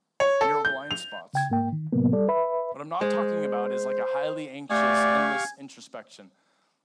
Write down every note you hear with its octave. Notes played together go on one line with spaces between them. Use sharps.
C#5
A4
G6
F7
C#3 G5 G#6
G#2 A#3 G5
D#3
A2 C3 F#3 A#3 B3
G3 A4 D5
B4 E5 B5
G#3 C5
A3 G4 D5 F5 G#5 C#6